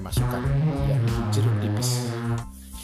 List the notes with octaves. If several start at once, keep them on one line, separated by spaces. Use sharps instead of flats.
B2
C#3
D#3
C#3
A#2
G#2
A#2
G#2
B2
A#2